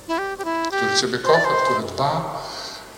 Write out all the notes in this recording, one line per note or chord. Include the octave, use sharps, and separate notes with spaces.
E4
G4
G4
E4
G4
C5
D5
C5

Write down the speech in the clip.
który Ciebie kocha, który dba